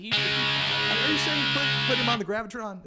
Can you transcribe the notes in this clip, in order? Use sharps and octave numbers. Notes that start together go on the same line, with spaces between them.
C#3 G#3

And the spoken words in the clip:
he should be fine. Are, are you saying put put him on the gravitron?